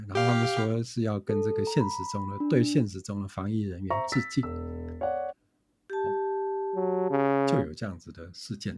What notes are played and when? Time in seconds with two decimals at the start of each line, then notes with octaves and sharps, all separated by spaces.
0.15 G4 F5
1.29 A4
1.67 A#5
1.81 B5
2.40 D4
3.90 C5 E5 A#5 C#6
4.12 E6 A6 B6
4.43 E1 E6
5.01 C#5 D5 F#5
5.90 G4 A5
6.75 F#3
7.10 C#3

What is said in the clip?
然后他们说是要跟这个现实中的对现实中的防疫人员致敬，好，就有这样子的事件。